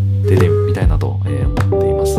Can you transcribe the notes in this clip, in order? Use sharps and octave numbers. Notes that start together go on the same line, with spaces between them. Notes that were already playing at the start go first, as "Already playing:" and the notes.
G#4
F#4
A4
G#4